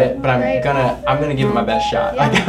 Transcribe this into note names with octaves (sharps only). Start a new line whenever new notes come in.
C#4
D#5
B5
D5
G#3
G#5
D5
A3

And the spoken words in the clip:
Yeah. it, but I'm Right. gonna I'm gonna give it my best shot. Yeah. Like